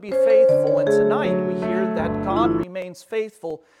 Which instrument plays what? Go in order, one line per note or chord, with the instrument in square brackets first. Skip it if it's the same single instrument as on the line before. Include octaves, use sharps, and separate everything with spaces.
[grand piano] C#4 [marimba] C5
[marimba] C5
[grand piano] D3 [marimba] D5
[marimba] C#5
[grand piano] A3 [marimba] G#4
[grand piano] F#3
A3
G1
[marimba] F4
[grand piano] E3 [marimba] E4